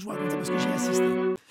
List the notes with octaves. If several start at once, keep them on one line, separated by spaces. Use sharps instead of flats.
D3 F#3 D4
F#3 B3 D4
F#3 B3 F#4